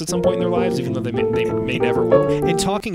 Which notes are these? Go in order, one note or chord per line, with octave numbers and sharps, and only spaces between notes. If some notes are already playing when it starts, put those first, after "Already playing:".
F3
A#4
A#2 A4 C#5
A#2 A4
A#3 G4 A#4
F3
A2
A2
G4
A#3 A4
F3 A4
A2 A4
A2
A#3 G4 A#4
F3 A4
D3 A4 C#5
D3 A4
A#3 G4
G3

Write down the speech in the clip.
at some point in their lives, even though they may, they may never will. in talking